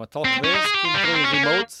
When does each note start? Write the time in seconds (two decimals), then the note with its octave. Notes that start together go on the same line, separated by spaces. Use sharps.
0.25 C4
0.44 C#4
0.54 D#4
0.64 G#4
0.74 G4
0.85 F4
0.94 G3
1.04 A#3
1.14 C4
1.24 C#4
1.34 C#4
1.43 A#3